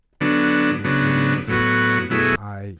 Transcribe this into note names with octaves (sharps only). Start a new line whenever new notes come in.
D3 F#3 B3 D4
C#3 F#3 B3 D4
A2 F#3 B3 F#4
B2 F#3 A3 E4 G#4